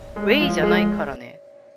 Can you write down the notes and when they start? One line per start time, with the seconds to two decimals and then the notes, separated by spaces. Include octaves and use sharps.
0.16 G#3
0.40 F3
0.63 G#3 G#4